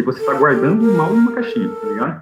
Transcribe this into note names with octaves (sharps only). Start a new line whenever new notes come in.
A4
G4
A#4
A4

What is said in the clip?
você está guardando o mal numa caixinha, tá ligado?